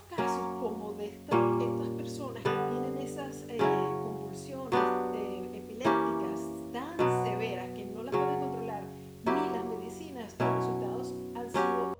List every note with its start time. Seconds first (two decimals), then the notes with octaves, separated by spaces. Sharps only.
0.18 F#3 A#3 C#4
1.31 A#2 G3 A#3 C#4
2.45 D3 G3 B3
3.59 C#3 F#3 C#4 E4
4.72 F#3 B3 D4 G4
5.85 E3 A#3 C#4 G4
6.99 B2 F#3 B3
8.12 C#3 F#3 C#4
9.26 F#3 A#3 E4 G4
10.40 B2 F#3 C#4 E4
11.54 F#3 C#4 G4